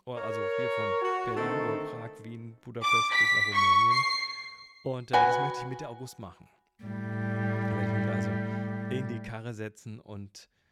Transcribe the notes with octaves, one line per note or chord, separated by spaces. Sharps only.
A#4 C#5
F#4
D3 D#3 A3 C4 D#4 A4
D6
B6
C#6
C7
F#4 B4 G#5
A2 G3